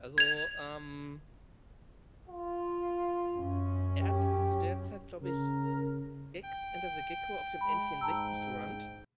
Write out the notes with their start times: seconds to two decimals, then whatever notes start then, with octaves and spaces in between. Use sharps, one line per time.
0.18 G#6 F7
2.30 F4
3.34 F#2 C#4
4.03 G4
5.22 C#3 A#4
6.44 G5
7.61 G#3 B5
8.01 G#2 A5 A#5 E6